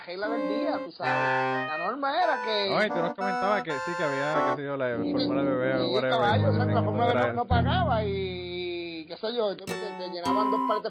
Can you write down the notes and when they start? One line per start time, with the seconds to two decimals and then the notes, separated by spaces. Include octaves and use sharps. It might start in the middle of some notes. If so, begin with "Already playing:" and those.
0.24 C#4 D4 C5
1.03 C3 B4 A5
1.52 D#5
2.21 B4 A5
2.89 A#3 B3 D4
3.21 B3 F#5 E6
3.69 C5 A5 F6
4.34 C4 D4 F#4 A4 E5
4.93 F2 F#3 A#3 D4
5.59 C3 G3 C#4 D#4 E4 G4
6.24 G#2 D#3
7.51 F2 B2
9.67 F#3 F#4 A5
10.25 C4 G4 B5 C6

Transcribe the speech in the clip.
regla del día, tú sabes. La norma era que... Oye, tú nos comentabas que sí, que había, qué sé yo, la fórmula de bebé o whatever. caballo, pues exacto, decían la fórmula de bebé no pagaba y, qué sé yo, te, te llenaban dos pares de